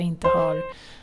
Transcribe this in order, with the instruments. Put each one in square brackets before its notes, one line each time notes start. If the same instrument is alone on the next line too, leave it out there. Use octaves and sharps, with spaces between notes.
[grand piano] C5